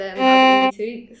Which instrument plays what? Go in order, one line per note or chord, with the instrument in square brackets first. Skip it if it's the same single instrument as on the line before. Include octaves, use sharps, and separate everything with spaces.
[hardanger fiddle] C4